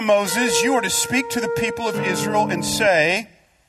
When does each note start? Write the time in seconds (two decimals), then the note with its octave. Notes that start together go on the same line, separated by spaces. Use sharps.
0.25 A#4 B4 A#5
1.93 G#2 D3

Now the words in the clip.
Moses, You are to speak to the people of Israel and say,